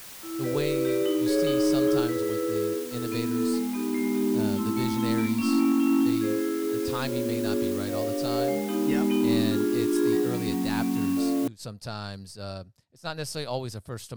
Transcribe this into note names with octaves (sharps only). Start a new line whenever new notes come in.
E4
G4 B4 D5
E4
G4 B4 D5
D#4
G#4 C#5
D#4
G#4 C#5
E4
G#4 B4
E4
G#4 B4
B3
E4 A4
B3
E4 A4
G#3
B3 D#4 G4
G#3
B3 D#4 G4
A3
C4 E4
A3
C4 E4
A#3
C#4 E4
A#3
C#4 E4
E4
G#4 C5
E4
G#4 C5
B3
D4 F4 G#4 C#5
B3
D4 F4 G#4 C#5
D4
G4 A#4 C#5 F5
D4
G4 A#4 C#5 F5
G#3
B3 D#4 G4
G#3
B3 D#4 G4
D4
F4 G#4
D4
F4 G#4
F#3
A#3 C#4
F#3
A#3 C#4
C#4
F4 A4 D5 F5